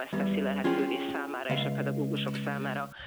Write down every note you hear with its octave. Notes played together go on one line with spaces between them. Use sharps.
E2 G3
C#4 F4 G4 G#4 C#5
C#2 F5